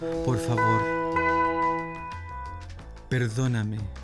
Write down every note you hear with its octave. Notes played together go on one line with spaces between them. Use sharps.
E3
B4
B4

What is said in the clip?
Por favor, perdóname,